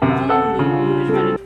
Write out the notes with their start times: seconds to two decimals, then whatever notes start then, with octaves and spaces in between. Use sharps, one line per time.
0.02 F#2 C3
0.29 A4 F#5 E6
0.59 C#3 C#4 D4 F4
1.08 G3 C4 A4